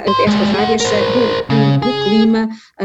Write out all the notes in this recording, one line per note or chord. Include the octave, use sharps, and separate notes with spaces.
B4 C6
G3 G#3
G#4 F#5
A#4 C5
C#3
G#4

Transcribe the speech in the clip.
estas áreas, do, do, do clima